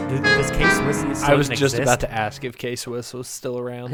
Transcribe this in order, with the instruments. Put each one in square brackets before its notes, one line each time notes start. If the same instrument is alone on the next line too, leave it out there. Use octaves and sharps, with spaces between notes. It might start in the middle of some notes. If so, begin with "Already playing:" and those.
Already playing: [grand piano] G2 D3 F3 A#3 D4
[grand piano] C2 C3 E3 A3 C4 [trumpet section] G#4
[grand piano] F#1 F#2 D#3 G#3 B3 [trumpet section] G4
[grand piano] F#1 F#2 D#3
C#3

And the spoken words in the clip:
Does K Swiss still I was just exist? about to ask if K Swiss was still around.